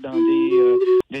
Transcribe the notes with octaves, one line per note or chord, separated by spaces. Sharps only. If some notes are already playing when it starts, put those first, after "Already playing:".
E4
F#4
G4
F#4